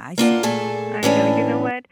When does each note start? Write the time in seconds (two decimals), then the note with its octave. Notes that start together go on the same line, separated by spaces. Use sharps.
0.18 A#3 D4 F4 F#5
0.43 A#2 A3 G#4 A4
1.03 A2 E3 C#4 D4